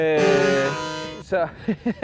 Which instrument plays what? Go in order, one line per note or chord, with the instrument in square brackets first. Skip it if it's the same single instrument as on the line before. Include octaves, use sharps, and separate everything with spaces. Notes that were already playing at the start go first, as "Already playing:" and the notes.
[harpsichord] A#1 G3 [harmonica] G#3 G4 A5
[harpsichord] F#3 [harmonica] G#3 F#4 G#4
[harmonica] D#3 B4